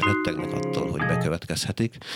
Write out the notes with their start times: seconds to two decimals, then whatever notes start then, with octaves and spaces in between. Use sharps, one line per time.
0.02 D#4 F#4 C6 F#6
0.39 C#3 F3
1.00 B2 F3 G#4 A4 D#5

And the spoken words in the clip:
rettegnek attól, hogy bekövetkezhetik